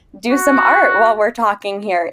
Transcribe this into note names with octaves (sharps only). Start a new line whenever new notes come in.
F#4